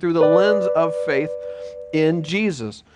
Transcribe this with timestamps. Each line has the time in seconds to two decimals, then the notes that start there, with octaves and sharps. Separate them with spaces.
0.21 B4 D5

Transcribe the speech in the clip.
through the lens of faith in Jesus.